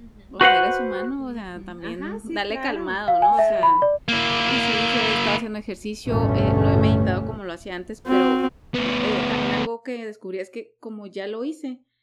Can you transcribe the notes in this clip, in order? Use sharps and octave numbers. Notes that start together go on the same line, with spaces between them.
F#4 B4 C5 F#5
F5
G#5
E5
B5
D5
A#3 E4
A1 D2 G2 B2 A3 C#4
C4 F#4
D2 B3